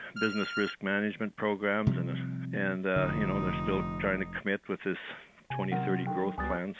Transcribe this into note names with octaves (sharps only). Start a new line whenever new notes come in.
F6
C3 F3 G3
F1 D3 D#4
C3 G#5
D#3 F#3 C4 A#4 F#5
D3 D#3 G5
C#2 F#3 G3 B3 G#5 D#6 A6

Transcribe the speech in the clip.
business risk management programs, and and uh, you know they're still trying to commit with this 2030 growth plan.